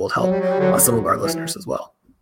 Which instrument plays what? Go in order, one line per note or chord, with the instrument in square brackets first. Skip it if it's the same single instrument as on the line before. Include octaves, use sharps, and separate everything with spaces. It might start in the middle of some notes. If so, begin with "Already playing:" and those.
[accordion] F#3
G3
F#3
G3
D3 F#3
E3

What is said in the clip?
will help uh, some of our listeners as well.